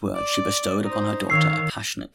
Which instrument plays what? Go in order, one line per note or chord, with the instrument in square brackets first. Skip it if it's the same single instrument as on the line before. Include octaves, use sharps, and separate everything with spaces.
[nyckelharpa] D5
D#4 C5
[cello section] D#3 [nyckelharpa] C#5 F5 [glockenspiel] E6 C7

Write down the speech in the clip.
word, she bestowed upon her daughter a passionate